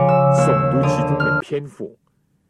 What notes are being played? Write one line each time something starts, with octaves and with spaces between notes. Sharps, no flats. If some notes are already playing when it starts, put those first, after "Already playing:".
Already playing: C#3 F3 D6
E6
D#2 E6
D3 D#6
F6